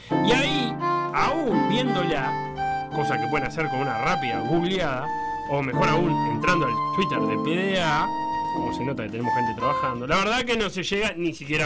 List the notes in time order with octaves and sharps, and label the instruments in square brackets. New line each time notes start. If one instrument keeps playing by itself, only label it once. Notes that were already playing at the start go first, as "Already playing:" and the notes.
[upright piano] D3 F3 C4 D#4 [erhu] A4
[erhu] G4
F4
G4
[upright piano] D3 G3 C4 [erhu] A4
[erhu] G4
A4
G5
[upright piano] D3 A3 D#4 [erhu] G5
[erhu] G5
[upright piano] D#3 A#3 D4 F4
[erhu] A5
[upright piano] D3 A3 D4 [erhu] A5
[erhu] A#5
C6
[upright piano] D#3 A3 C4
[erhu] A#5
[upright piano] F3 C4 D#4
[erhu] A5
C5